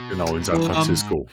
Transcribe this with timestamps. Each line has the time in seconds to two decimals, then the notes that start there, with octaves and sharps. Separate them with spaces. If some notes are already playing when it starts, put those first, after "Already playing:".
Already playing: B2
0.42 G#2
0.52 G2 E3
0.74 G#2